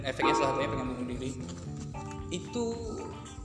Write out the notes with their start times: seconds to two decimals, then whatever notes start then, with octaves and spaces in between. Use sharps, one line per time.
0.22 D4 E4 G4 A4 B4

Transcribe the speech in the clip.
efeknya salah satunya pengen bunuh diri, itu